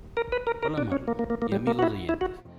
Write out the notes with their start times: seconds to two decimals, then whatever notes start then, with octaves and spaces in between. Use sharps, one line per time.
0.17 A#4
0.32 B4
0.47 A#4
0.63 A#4
0.78 D4
0.92 C#4
1.08 A#3
1.19 A#3
1.30 A#3
1.42 A#3
1.52 G3
1.67 A#3
1.79 F#4
1.83 E4
2.09 E4
2.21 F#4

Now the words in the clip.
Hola Marlon y amigos oyentes.